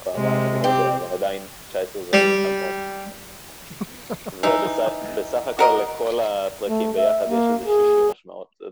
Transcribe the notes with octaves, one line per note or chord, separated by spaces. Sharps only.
C3 G#3
C4 G4
G3
E3 D#4
F#4 A#4 D#5
A3
E5
A#3
G#4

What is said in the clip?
פעמיים, אני לא יודע, אבל עדיין 19 זה המון. ובסך הכל לכל הפרקים ביחד יש איזה 60 השמעות,